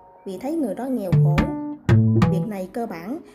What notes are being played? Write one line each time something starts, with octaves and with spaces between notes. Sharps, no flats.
D3
D4
A2
E3